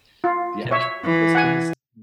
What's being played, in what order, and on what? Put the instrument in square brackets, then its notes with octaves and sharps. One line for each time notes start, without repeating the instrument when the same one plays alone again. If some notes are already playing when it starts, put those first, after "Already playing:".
[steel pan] F4
C#5 E5
[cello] E3
[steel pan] F#5 G#5